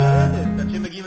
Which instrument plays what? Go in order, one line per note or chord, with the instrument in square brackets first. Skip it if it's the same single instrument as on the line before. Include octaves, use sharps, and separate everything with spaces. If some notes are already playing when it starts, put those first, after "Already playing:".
Already playing: [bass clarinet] C#3
[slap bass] F2
G#3